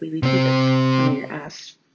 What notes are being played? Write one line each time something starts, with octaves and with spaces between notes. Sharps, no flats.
C3 C4